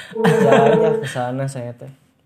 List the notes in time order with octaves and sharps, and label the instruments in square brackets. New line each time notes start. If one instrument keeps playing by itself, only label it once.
[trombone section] A3 A4 A#4